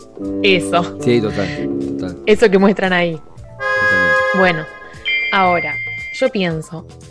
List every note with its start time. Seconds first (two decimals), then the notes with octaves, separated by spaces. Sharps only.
0.20 G2
0.99 D3
1.57 C#2
3.61 G#4 C5
5.05 C7 D7 G7